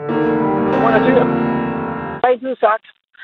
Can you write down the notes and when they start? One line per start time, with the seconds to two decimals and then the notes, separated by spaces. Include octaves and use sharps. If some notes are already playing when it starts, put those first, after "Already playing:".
Already playing: D3
0.09 D#3 A#3
0.25 F1
0.40 G3
0.57 D#2
0.68 A#3
0.72 D3 C4
0.88 F1 A#3
1.04 F3
1.20 D#2